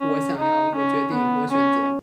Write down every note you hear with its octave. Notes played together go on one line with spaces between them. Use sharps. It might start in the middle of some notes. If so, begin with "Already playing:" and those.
Already playing: C#4
D#4
C#4
B3
C#4